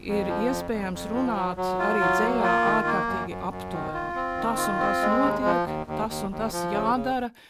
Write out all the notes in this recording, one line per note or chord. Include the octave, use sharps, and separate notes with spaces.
F2
F3
F2
F2
F2
F3
F#3
F#3
F4
F#3
A#3
F4
D#3
A#3
F#2
F#2
F#2
D#3
F4
C4
D#3
F4
C4
G#3
D#2
F3
D#2
D#2
D#2
D#2
F3
C#3
C#3